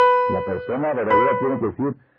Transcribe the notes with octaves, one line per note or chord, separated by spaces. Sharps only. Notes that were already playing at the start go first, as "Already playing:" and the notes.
Already playing: B4 B5
B4 B5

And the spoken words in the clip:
La persona verdadera tiene que decir,